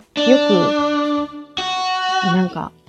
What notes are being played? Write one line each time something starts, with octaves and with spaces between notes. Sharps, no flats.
D4
F#4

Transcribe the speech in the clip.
よく、なんか